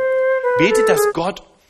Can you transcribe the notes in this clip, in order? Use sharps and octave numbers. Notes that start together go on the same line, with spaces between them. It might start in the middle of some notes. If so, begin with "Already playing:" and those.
Already playing: C5
B4
A4
G#4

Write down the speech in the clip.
Betet, dass Gott